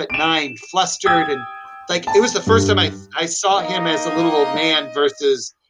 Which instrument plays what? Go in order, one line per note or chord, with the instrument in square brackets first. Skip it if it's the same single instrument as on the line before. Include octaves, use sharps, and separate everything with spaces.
[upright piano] D7 E7
G5 D#6 E6 G#6
A5
G2
[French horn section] A#3 D#4 [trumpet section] D#5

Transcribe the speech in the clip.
at 9 flustered and like it was the first time i i saw him as a little old man versus